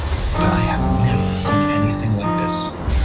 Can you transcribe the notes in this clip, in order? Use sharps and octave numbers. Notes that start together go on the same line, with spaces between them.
F3 D#4
B1 C3
F#1
D3 D4
G1
F3 D#4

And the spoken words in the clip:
But I have never seen anything like this.